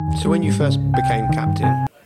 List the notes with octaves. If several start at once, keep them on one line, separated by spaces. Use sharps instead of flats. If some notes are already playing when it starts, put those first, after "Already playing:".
Already playing: F2 D#3 G#5
D#2
G3
G#2
C#3
C#2
C3 G5
C2
D#3
G2
C3 G#5